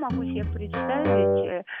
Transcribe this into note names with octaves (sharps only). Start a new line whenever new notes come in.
F2
E2
F2
G2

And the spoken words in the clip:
могу себе представить, э,